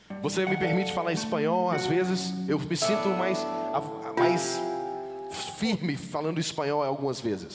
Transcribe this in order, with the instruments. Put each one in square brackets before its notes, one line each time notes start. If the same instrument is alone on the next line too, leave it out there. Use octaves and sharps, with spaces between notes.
[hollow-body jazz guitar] G2
D#3 F#5
A4 D5 F5 F#5
A3
F3 F#4 F#5
F#2
[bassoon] A2 [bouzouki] B3 D4 [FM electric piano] E5
[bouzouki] C3 E4 F5 [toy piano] F4 [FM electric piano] G5 G#5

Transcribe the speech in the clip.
Você me permite falar espanhol às vezes? Eu me sinto mais mais firme falando espanhol algumas vezes.